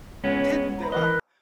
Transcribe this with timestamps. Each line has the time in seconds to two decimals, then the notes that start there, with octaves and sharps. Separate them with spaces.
0.24 G#3 B3 C#4 C#5
0.78 C5 A#5 B5
0.92 E3 A#4 B4 D#5 F#6